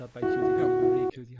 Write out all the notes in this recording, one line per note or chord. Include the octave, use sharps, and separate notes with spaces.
F#4
F#4
F#4
F#4